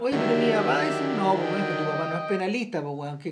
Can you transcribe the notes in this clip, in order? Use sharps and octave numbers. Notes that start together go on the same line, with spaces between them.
D3 D#3 F#3 G4 E5
D#5 G5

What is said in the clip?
Oye, pero mi papá dice, no, pues tu papá no es penalista, pues weón, que